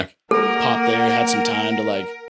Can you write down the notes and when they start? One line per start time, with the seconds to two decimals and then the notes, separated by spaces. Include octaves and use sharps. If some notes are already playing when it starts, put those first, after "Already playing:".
0.31 A#3 A4 A#4 F#5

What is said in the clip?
like popped there, had some time to like